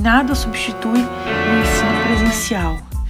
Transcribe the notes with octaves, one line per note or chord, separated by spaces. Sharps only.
A#2 F3 F#3
F2 D3 A3 F4 D6 B6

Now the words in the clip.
nada substitui o ensino presencial.